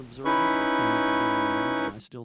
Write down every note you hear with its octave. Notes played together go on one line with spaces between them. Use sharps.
C#4 D#4 E4 B4 B5 C#6